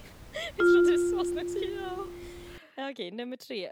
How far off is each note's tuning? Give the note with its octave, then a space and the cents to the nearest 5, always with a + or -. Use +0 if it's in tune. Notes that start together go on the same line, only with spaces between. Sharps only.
F4 +0